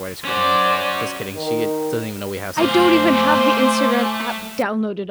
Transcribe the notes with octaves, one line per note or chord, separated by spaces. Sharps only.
C#4 F#4 C5 D5
D#3
A3 C5 F5 G#5 D6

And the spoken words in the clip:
Wider Screen. Just kidding. She doesn't even know we have I don't even anymore. have the Instagram app downloaded